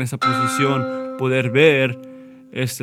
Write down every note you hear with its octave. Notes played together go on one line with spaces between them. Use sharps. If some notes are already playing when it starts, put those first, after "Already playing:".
C4 E6 F6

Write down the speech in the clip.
esa posición poder ver este,